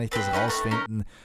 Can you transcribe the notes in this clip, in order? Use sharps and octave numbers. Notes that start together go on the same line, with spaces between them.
C4 B4 C5 G5
C#4 D#4 B4 B5
A3 A#5
C#4 D#4 A#4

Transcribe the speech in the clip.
ich das rausfinden,